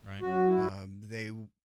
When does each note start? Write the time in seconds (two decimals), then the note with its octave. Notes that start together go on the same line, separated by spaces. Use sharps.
0.22 F#2 F#4
0.48 E4